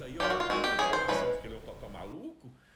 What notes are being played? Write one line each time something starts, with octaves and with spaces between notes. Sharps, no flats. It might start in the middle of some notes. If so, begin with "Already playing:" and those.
F#3 A#3 D4 F4 G4
F#4
F4
D#3 G#3 C4 F#4
G4
E3 G#3 C#4 E4 G#4
C5
F3 G#3 C#4 E4 B4